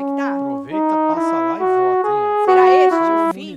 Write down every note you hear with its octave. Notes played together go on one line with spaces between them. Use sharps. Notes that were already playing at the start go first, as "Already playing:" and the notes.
Already playing: C#4
D#4
E4
F#4
G#4
F#4
E4